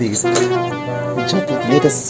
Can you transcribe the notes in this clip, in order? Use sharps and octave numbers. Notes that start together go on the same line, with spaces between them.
B2 F4
F#4
F#4
F4
D4
B2
F4
D4
B2 D4
F4
F#4
G#4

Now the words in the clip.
негізі. Жалпы не айтасыз